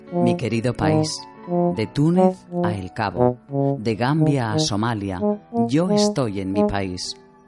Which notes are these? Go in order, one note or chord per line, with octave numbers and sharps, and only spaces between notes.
F3
D#3
F3
F#3
F3
B2
C#3
D#3
D#3
G#3
A#3
G#3
G#3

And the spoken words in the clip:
mi querido país. De Túnez a El Cabo, de Gambia a Somalia, yo estoy en mi país.